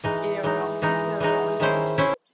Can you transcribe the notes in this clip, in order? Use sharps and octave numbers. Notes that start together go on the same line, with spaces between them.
E3 G#3 D#4
E3 G#3 D#4
E3 G#3 D#4
E3 G#3 D#4
D#3 G#3 C#4 E4 C5
C#4 E4 C5